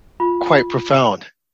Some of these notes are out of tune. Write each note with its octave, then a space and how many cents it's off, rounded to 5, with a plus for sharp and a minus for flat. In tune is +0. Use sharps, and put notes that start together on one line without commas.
F4 +0 B5 -20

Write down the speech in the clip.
quite profound.